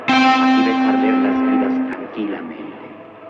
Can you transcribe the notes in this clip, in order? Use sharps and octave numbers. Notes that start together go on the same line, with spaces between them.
C4 G5